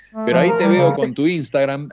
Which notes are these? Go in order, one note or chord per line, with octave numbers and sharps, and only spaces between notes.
A3
F3
A#4
G3
C#3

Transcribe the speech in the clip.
Pero ahí te veo con tu Instagram.